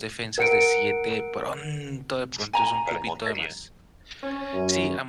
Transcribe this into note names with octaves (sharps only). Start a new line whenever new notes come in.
A#4 F#5 C#7 D7
G#5 A#5
C#4
F#2